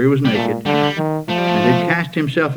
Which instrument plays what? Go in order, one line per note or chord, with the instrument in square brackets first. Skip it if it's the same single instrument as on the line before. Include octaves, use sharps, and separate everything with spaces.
[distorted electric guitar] G3
[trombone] A#2 [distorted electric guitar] A3
[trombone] D3 [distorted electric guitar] G3
[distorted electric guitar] A3
G3
[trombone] D#3
[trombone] F3 [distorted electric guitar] A3
[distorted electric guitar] G3
A3